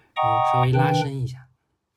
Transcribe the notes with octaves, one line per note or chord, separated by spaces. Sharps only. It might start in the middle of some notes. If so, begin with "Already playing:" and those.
D#5 F#5 G5 A#5 C#6 D#6
D#3 D4 B4 G5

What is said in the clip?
然后稍微拉伸一下，